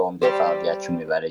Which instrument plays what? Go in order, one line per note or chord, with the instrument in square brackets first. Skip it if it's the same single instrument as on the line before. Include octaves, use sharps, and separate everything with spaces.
[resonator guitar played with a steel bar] G3 G4 C5